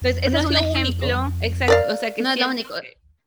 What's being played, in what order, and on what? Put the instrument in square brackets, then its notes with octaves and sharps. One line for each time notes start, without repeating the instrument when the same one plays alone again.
[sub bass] F2
[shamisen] A#4 D5 F5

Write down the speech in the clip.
Entonces, ese es, un ejemplo. Exacto, o sea, que no es lo único. Que,